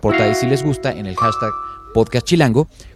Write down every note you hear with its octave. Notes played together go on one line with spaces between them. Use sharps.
E4 F#4 F5
D6 E6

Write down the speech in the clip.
portada y si les gusta en el hashtag podcast chilango.